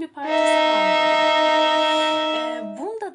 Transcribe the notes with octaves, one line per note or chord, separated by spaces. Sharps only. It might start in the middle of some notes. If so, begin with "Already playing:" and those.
D#4 E5